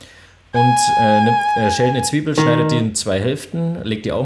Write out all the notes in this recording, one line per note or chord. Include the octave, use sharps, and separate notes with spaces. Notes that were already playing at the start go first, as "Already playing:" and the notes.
G#5
D#3